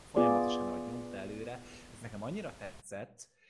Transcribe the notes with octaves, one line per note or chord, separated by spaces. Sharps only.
B3 F4 G#4 D5